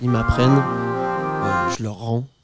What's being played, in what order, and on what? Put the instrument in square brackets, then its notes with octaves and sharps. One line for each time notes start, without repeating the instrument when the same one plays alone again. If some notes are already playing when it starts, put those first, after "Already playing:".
[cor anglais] G4
[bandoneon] A#2 [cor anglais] F4
[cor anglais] D#4
[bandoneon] F3 C4
[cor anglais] G4
[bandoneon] A#2 [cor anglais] G4
[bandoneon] F3 C4
D#3
C4 F4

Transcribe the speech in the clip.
Ils m'apprennent, je leur rends.